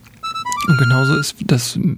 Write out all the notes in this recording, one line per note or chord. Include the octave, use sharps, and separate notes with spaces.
E6
E6
B5
D6
F6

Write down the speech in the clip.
Und genauso ist das,